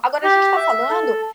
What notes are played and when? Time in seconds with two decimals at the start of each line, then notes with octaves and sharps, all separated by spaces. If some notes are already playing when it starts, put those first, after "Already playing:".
0.23 G4
0.56 E5
0.90 A4